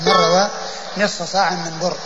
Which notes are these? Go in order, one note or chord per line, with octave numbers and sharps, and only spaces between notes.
A4 C#6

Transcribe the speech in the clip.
من روى نصف صاع من بر.